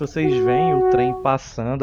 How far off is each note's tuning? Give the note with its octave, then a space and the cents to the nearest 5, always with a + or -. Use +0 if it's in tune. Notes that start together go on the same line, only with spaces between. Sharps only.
F#4 +5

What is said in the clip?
vocês veem o trem passando,